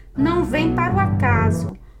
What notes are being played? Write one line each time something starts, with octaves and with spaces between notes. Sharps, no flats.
C2 B2 A3
B1 B2 F#3
A1 G2 D3
F#1 F#2 E3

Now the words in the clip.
não vêm para o acaso.